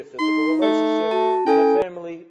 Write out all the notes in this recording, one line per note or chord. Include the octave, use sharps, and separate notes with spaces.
D#4 C6
A3
F#4 A5
C#4 E4 A4 G5 G#5